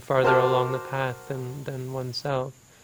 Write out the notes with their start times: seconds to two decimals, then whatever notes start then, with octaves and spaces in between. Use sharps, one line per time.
0.23 F#4 A#4 C5 A5 D6 F6